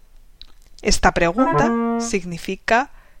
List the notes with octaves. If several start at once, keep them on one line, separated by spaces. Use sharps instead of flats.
C4
E4
D3
A#3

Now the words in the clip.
Esta pregunta significa